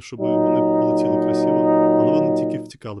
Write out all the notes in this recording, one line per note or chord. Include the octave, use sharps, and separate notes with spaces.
A#2 F#3 D#4